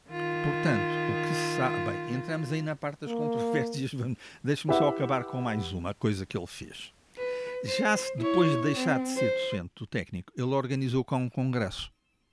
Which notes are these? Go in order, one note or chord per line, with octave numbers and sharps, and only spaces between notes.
D#3 F4
A#3
E4 G4 B4 E5 F#5
B4
C5
E4 C#5
C4
C5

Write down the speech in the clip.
portanto, o que se sabe. Bem, entramos aí na parte das controvérsias. Deixe-me só acabar com mais uma coisa que ele fez. Já depois de deixar de ser docente do técnico, ele organizou cá um congresso.